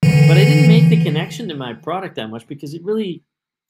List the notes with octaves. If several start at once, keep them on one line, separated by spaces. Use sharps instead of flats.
D3 E3